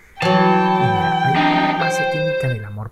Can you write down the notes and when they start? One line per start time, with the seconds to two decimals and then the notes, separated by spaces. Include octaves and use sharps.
0.22 E3 F#3 G5 A5
1.37 D4 D#4
1.82 C5